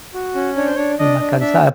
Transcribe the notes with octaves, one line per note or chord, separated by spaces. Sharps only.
F#4
C#4
D4 C#5
C5
D4 C#5
D4 D#5
D4
D4 E5